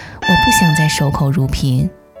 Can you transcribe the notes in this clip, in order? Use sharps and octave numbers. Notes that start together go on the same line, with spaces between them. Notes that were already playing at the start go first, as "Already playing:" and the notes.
A5